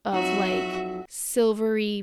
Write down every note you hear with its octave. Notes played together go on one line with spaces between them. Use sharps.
F2 F#3 D#4 F#4 E5